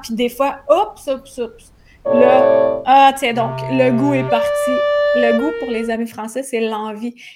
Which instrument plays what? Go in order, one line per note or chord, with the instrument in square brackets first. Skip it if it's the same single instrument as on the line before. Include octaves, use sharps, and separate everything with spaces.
[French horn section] A2 C3 A3 C#5 D5
[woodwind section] C3
D5
A#4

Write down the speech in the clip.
Puis des fois, oups, oups, oups. Là, ah, tiens donc, le goût est parti. Le goût pour les amis français, c'est l'envie.